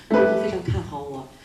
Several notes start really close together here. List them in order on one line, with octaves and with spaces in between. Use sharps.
A3 B4 G4